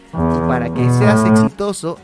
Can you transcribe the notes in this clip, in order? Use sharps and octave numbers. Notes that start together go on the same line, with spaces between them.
E2
B2
A2